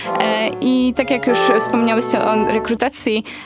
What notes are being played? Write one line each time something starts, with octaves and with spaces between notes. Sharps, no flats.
E3 F3 G3 A3 C4 F4
F#3
C#3 F5
F3 G4 A4 D5
B2 A3 A4